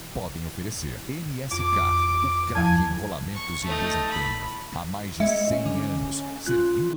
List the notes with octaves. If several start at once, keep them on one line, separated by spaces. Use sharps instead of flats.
F2 D6
E2 F3 G#5 A5
C#6
A3 D#4
B5
G#3 D#5 E5 C#7
C#4
D3
F4 F#6